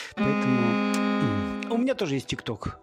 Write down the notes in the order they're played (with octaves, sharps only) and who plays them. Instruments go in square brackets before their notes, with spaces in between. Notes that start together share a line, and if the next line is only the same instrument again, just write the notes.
[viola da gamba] G#3 C4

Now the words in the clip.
поэтому у меня тоже есть ТикТок.